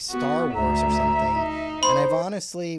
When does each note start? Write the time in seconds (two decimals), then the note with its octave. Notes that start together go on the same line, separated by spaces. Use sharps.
0.11 B3 F#4
0.55 D2 E5 A#5
1.37 D#4
1.83 C5 B5 C6